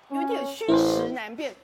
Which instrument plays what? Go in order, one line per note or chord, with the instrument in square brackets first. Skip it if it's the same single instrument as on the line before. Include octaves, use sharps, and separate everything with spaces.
[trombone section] C#4
[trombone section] A1 C5 [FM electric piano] E4